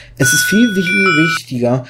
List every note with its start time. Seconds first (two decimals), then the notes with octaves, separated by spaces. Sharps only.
0.22 F#6
0.87 D7
1.06 E6